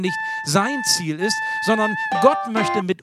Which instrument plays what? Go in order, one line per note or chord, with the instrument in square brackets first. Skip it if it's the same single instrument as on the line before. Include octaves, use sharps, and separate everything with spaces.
[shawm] A5
A5
A5
[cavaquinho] D5 G5
[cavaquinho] F4 D#5 G5 [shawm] C6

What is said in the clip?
nicht sein Ziel ist, sondern Gott möchte mit